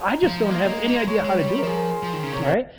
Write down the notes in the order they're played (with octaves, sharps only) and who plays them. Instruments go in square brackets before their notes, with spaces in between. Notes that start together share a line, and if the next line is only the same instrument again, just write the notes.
[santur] D#4
[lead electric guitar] F3 [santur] F4
[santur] D#5
[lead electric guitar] A#3
G#3
[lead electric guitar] A#3 [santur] D#5
[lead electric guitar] G#3
[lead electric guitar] A#3 [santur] D#5
[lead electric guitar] G#3
[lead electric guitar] G#3 [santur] C#5
[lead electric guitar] G#3
G3
[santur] C5
A#4
[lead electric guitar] F3 [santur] G#4
[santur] A#4
C5
[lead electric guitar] F3
D#3
C#3
[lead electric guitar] C3 [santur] C#5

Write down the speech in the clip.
I just don't have any idea how to do it. All right?